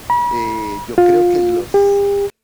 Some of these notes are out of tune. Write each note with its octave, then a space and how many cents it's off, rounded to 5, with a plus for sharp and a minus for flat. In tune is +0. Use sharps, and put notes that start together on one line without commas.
B5 -40
F4 +20
G4 +40